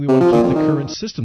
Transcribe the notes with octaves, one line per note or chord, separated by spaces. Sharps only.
C3
F3
A#2
F2
D#3